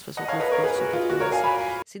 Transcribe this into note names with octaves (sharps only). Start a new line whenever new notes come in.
D#5 F#5
C#5 F5
B4 D#5
A#4 C#5
G#4 B4
F#4
F4
F#4
A#4 C#5
F5 G#5
G#5 B5